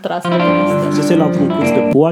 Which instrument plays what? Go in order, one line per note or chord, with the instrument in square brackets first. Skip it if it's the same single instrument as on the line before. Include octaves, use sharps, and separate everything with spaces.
[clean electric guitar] F3 F4
E4
D4 F4
G2
D3
G2
F3
G2
E4
G2 A#3 D4